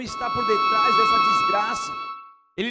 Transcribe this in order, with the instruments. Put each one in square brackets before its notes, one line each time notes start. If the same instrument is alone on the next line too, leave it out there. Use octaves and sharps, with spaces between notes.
[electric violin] C#6 E6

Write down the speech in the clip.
está por detrás dessa desgraça. Ele